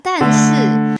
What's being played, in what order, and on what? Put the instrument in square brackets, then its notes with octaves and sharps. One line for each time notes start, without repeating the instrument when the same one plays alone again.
[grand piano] D3 [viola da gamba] A3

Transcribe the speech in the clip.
但是，